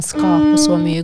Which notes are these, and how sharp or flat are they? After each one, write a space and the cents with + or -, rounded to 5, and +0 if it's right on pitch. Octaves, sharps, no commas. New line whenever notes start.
D4 +45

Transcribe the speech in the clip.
skape så mye